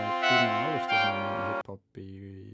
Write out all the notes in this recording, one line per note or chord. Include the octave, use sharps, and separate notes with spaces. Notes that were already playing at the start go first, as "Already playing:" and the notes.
Already playing: C4 F4
E5 F#5
G3 A#3 C#4 F4 F5 G5